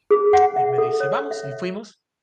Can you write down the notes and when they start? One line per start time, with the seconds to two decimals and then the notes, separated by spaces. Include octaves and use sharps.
0.11 G#4
0.33 F#5
0.56 E5
0.78 A4
1.00 C#5
1.31 E5